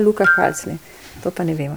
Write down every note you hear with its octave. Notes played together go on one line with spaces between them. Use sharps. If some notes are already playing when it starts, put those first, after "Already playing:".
F6 G6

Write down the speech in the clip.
Luka Hvalc, ne? to pa ne vemo.